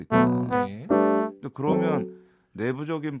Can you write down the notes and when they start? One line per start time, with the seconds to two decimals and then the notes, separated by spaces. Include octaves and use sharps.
0.11 B2 F#3 A3 B3
0.51 B3
0.90 G3 A3 D4 G4 B4
1.67 F#3 C4 F#4 A4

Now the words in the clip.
있다. 네. 근데 그러면 내부적인